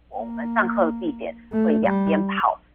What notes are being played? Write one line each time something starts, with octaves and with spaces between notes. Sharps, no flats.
A#3
A3
G3